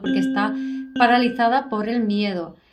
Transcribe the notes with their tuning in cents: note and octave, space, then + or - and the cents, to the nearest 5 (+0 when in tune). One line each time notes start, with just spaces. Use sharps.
C4 +25
C4 -15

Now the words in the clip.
Porque está paralizada por el miedo.